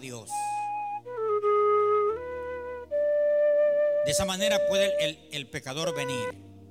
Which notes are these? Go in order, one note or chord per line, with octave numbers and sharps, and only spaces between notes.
G#5
B4
A4
G#4
G#4
A4
B4
D5
D5
C#5
B4